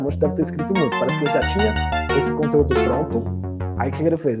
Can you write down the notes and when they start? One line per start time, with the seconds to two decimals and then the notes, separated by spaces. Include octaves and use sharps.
0.08 F2
0.25 F#3
0.42 F2
0.59 A#3
0.75 A#3 A#5 C#6
0.92 F#3 A5 C6
1.09 D#3 A5 C6
1.26 A#3 F5 A5
1.42 D#2 F#5 A#5
1.59 D#2 F#5 A#5
1.75 D#2 F#5 A#5
1.92 D#2 F5 A5
2.09 D#2 F#4 A#4
2.26 A#3
2.43 A#3
2.59 D#2
2.71 F#4
2.75 A3 F4 A4
2.93 C#3
3.10 F#2
3.26 F#2
3.44 F#2
3.60 F#2
3.76 F#2
3.93 C#3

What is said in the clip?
muito, deve ter escrito muito. Parece que ele já tinha esse conteúdo pronto. Aí o que ele fez?